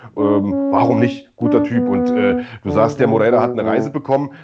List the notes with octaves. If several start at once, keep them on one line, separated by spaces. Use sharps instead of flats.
D4
C#4
D4
B3
D3
C#3
B2
A2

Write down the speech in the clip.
Ähm, warum nicht? Guter Typ. Und äh, du sagst, der Moreira hat eine Reise bekommen.